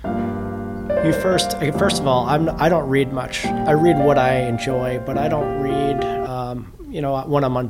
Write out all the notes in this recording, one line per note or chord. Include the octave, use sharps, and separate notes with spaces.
G2 F3 A#3 F5
D5
C5
A#4
C5
F5
F2 D3 G3 A#3
A#2 G3 A#3 G5
G5
F5
D5
F5
F5
C5
A#2 A#3 F4
G4
F4
G4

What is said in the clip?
you first first of all i'm i don't read much. I read what i enjoy but i don't read um, you know when i'm on